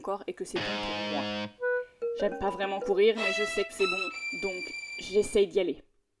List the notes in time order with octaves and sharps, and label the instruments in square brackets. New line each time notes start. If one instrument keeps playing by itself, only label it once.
[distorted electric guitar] E2 G#2
[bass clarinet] B4
[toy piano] A#4
C#5
C#4
B5
C#4
B4
[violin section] E5
E6
D7